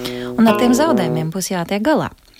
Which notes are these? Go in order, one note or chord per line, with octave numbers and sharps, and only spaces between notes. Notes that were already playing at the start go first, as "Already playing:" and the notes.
Already playing: B2
A#2 G#3
B2